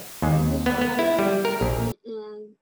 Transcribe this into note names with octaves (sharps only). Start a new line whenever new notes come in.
D#2
B3
B3
E4
G3
A#4
A#1